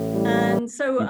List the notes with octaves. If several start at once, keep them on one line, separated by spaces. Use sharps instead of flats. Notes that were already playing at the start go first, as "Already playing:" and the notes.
Already playing: A1 A2
G3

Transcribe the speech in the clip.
and so Hmm.